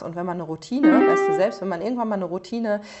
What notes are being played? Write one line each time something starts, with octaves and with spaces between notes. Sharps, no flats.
D#4
C4
G4